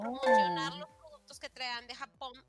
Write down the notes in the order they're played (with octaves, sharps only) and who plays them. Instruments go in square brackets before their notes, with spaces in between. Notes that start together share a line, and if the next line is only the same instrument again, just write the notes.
[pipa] C5 A5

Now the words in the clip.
promocionar los productos que traían de Japón,